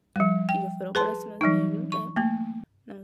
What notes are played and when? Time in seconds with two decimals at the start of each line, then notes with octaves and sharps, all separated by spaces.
0.16 F3 G3
0.49 G5
0.95 G#4 B4 A5 C6
1.41 E3 F#3 G3 D#4
1.92 C#6
2.16 A3 A#3